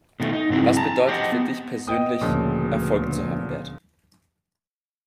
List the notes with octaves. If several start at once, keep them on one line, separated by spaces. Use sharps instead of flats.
B2 D#3 A3
D#4
G#2 C#3 F#3 C4 E4
A5 A#5
G4 C5 C#5 D#5 F#5
B3
B3 D#5 G5 D#6
D2 A#2 C#3 F3 B3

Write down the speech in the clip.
Was bedeutet für dich persönlich Erfolg zu haben, Bert?